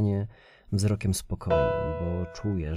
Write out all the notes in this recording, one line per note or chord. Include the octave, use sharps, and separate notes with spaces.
B4 E5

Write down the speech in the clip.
nie wzrokiem spokojnym, bo czuje,